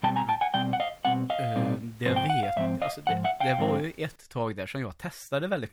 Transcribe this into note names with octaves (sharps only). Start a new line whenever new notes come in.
B2 G3 C4 G5 A5
G#5 A#5
G5 A5
F#5 G#5
B2 G3 C4 G5
F#5
D#5 F5
B2 G3 C4 F#5
D#5 F5
B2 G3 C4 D#4
G#2 F3 G#3 C4
G5
F#5
F5
G#2 F3 C4 E5
D#5 F5
G#2 F3 F#5
E5 F#5
F5 G5
G#2 F3 G#3 C4